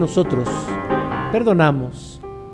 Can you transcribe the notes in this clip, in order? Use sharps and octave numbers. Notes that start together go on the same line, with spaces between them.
G2
D#3 G#3 C4
G2
D#3 G#3 C4 G4
C2